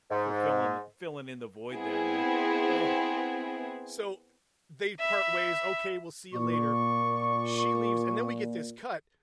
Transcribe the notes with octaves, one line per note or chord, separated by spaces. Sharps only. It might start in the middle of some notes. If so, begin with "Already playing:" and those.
G#2
B3 C4 E4 G#4
E5 B5
A#2 D5 C#6